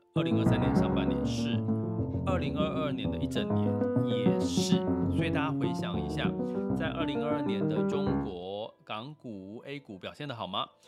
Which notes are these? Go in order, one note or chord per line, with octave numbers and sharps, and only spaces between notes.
E3
A2
B1
C#2
F#3
C#2
B3
A#2
A#2
A2
A2
F3
F1
F1
E2
C#2
F#3
C3
C3
E2
C3
G#3
G#2
B3
B3
B2
B3
F#3
F2
F#3
F#3
F2
F#1
E3
C#3
C#3
F3
F3
D2
D#3
F#3
B3
G3
C2
C2
D4
A#3
D4
G3
D#3
G3
G3
C#2